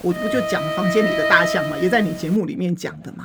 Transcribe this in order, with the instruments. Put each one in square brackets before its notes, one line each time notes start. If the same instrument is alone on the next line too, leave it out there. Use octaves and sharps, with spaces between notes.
[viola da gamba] E4 D#5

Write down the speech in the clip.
我不就讲了房间里的大象嘛，也在你节目里面讲的嘛。